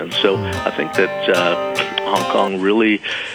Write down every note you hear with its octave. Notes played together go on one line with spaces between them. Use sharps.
C3 F3 A#3 D4
A3 C4 D#4
D3 G3 C4
D3 G3 C4 D#4
G3 D4 A4
C4 F4 C5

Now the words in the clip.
And so I think that uh, Hong Kong really